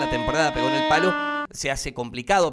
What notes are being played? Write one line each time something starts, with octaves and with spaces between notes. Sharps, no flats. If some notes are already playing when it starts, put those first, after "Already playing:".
Already playing: D#4
D#4
D4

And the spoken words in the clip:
la temporada, pegó en el palo, se hace complicado.